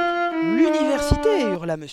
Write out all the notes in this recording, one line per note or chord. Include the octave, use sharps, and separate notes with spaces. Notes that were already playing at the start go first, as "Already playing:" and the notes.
Already playing: F4
E4
D#4
D4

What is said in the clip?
L'université hurla M.